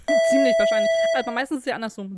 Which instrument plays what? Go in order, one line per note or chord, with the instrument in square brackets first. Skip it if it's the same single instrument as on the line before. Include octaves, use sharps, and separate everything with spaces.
[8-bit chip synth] E5